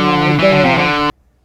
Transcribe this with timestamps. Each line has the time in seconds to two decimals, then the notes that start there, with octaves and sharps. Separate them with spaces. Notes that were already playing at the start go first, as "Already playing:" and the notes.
Already playing: D3
0.39 E3
0.52 D3
0.64 C3
0.78 D3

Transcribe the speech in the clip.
uma ideia,